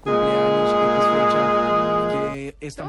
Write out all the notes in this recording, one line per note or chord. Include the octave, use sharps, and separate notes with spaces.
A#2 G#3 G#4